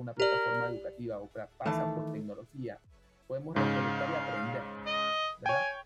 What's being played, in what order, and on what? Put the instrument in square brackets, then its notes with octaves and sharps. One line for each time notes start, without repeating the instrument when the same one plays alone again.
[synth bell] G4 D5 [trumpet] A#4
[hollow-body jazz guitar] D#3 A3 [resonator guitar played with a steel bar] E3 A5
[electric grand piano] G#2 C#3 [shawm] F5
[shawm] D#5
[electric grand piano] C#5 G5 [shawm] G#5